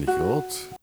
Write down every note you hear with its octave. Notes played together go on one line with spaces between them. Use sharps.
F#4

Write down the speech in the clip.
de Groot,